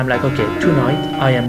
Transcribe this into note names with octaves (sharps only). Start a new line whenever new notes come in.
F#2 D#4
D4
F#2
F4
D#4
F#3 D4
D#3
D#3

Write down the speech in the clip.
I'm like, okay, tonight I am